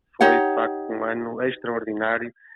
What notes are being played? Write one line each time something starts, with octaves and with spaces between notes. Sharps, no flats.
D#4 G4 C#5 F#5